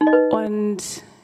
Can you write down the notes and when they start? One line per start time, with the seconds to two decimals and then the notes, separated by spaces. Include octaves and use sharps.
0.01 D#4
0.07 D#5
0.13 B4